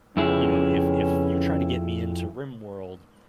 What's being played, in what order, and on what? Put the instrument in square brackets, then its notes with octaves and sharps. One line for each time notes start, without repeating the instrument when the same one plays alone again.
[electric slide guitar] F2 E4 G#4 [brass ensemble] C#3 B3 C#4